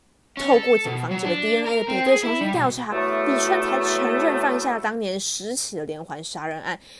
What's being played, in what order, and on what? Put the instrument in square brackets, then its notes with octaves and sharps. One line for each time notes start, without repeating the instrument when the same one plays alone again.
[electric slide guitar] C#4
A4
B2
F#3
D4
A#4
C4
G#4
E4
G3
B2
[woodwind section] E2 F#3 A3